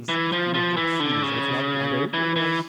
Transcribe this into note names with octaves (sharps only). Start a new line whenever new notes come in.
E3
F3
F3
E3
D3
C#3
E3
E3